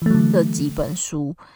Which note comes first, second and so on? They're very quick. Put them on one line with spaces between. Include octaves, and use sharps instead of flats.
E3 A3 F#3 D3